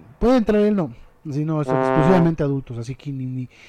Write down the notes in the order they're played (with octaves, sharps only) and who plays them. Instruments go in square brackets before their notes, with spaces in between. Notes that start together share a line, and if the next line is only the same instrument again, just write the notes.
[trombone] C3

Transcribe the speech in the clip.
¿puede entrar él? No. Sí, no, es exclusivamente adultos, así que ni,